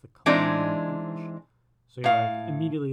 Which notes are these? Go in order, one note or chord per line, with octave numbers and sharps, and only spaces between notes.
E3 G#3 C4 D4 D#4
A2 F5